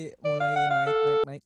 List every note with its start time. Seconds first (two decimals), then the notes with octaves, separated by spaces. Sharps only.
0.25 D5
0.40 F5
0.56 F#5
0.70 F5
0.86 A4